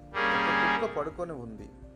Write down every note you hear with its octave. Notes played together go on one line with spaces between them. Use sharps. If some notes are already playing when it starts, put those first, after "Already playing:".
G3 A#3 C#4 G#4